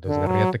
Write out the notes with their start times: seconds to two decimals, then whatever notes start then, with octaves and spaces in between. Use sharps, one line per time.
0.05 D3
0.26 F#3